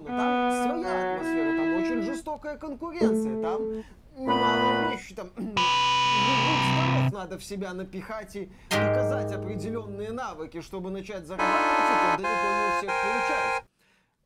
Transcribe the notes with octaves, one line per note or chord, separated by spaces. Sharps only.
B3
F#3
E4
A3
A#2 A3 B3 B4 F#5 B5
C3 B4
G#2 G#3 G4 A#4 D#5 C6
D4 D#4 F4 A4 G#5 B5
F4 C5 G#5
A#4 C5 G5 G#5